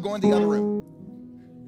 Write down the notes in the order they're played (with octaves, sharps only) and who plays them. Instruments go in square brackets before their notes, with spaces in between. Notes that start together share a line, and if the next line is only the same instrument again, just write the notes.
[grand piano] G#3